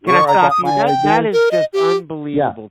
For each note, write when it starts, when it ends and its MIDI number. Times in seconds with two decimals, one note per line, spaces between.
0.08 0.24 85
0.28 0.50 82
0.50 0.61 87
0.66 0.82 80
0.87 1.16 79
1.33 1.49 70
1.51 1.65 75
1.73 1.96 67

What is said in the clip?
can where I stop I you? That, ideas, that is just unbelievable